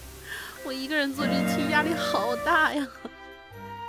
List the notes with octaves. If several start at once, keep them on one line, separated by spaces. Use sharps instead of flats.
F#2 A#2 D#4 F5
D5